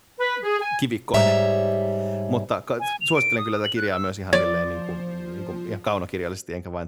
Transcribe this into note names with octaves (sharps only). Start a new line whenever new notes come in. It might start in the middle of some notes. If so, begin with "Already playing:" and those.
B4
G#4
G#5
G#2 G3 C#5 E5 A#5
G#5
F7
D7
D#6
F#7
F#6
E6
F3 C#5 D5